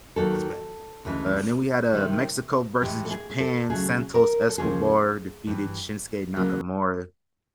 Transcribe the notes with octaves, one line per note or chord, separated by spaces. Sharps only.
D#2 D#3 F#3 A#3 A4
D2 C#3 E3 G#3
C3 D#3 G3
A2 E3 G#3 G4
A4
G#4
A4
D2 C#3 F#3 A3 G#4
A#4
A4
D#2 C#3 F3 A#3 G#4
G2 E3 G3
D2 C#3 F#3 A#3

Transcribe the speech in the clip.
That's bad. Uh, and then we had uh, Mexico versus Japan. Santos Escobar defeated Shinsuke Nakamura.